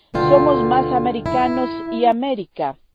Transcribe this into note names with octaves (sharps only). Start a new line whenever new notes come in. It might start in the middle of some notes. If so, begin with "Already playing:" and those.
D2 B2 D3 F4 G5
E4